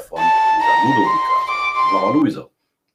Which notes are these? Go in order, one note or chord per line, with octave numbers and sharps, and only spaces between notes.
A5
A#5
C6
D6
C6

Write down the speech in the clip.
von dieser Ludovica, also Blaue Luisa.